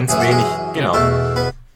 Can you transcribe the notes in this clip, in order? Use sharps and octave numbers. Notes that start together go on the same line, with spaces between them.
F#2 E3 G#4
F#4
G#3 G#4
E2 B2 A3 A4
B3 B4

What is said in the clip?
ganz soll- wenig, genau.